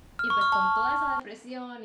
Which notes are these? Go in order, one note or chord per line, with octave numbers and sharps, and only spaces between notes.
F6
C#6
F6
A5